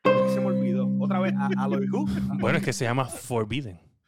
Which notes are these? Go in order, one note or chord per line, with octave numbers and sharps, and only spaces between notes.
C2 C5